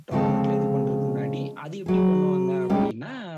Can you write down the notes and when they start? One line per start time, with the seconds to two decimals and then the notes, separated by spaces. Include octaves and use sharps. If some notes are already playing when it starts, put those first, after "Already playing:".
0.11 C#3 F3 G#3 C4 A4
1.86 F#3 G#4
2.69 G3 G#3 C#4 D#4 G4